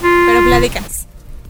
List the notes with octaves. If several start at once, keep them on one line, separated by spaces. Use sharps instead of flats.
F4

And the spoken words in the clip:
Pero platícanos.